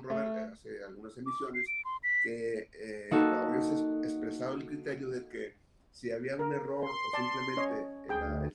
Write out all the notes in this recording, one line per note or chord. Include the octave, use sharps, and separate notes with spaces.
A3
D6
C7
D7
C6
B6
A#3 D#4 F#4 A4
A#4
C6
D5 A5
C#4 C#5 D#5
D2 G#4 G5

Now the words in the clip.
Robert, eh, hace algunas emisiones, que eh, habíamos expresado el criterio de que si había un error o simplemente el, el